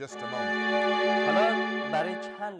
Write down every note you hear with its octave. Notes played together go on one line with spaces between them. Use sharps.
A3 F#4 G#4 D5